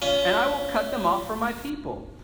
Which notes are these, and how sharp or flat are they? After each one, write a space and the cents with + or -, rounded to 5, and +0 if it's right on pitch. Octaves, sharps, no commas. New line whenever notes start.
C#4 +25 F4 +0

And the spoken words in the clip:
and I will cut them off from my people.